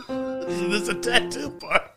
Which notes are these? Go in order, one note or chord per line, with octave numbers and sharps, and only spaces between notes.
C4
F3
F3